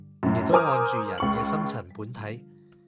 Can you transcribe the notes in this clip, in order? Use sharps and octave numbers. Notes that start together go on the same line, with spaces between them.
F#2 A2
A#4 C5 G#5 D6 D#6 F6
C#2 C#6 F#7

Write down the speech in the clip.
亦都按住人嘅深层本体